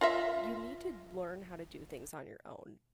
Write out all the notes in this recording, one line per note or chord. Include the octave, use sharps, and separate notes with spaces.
F4 D#5 E5